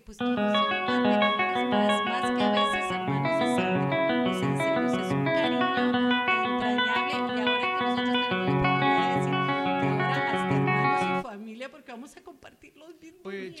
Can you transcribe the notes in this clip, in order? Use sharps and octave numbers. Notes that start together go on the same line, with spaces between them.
B3
G#3
C#5
F#4
B3
G#3
C#5
F#4
B3
G#3
C#5
F#4
B3
G#3
C#5
F#4
F#3
C#3
E4
B3
F#3
C#3
E4
B3
F#3
C#3
E4
B3
F#3
C#3
E4
B3
F#4
B3
B3
B4
F#4
B3
B3
B4
F#4
B3
B3
B4
F#4
B3
B3
B4
F#3
C#3
F#4
C#4
F#3
C#3
F#4
C#4
F#3
C#3
F#4
C#4
F#3
C#3
F#4
C#4
F#3